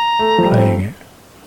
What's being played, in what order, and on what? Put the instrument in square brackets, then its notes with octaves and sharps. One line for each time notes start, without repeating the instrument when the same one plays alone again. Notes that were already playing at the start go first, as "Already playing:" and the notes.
Already playing: [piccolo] A#5
[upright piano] A3
F3
G3
C4